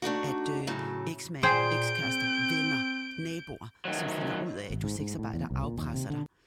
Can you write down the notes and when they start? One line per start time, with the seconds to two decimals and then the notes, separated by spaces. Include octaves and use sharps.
0.02 A3 D4 D#4 F#4
0.67 A2 C#3 F#3 A3
1.43 A#2 G#4 C5 G5 G6 D7
2.00 C4
3.85 D#3 F#3
4.70 G#1
4.84 G#2
5.00 G#2
5.19 A2
5.33 E2
5.51 C2
5.63 A#2
5.78 D#2
5.94 C3
6.10 D3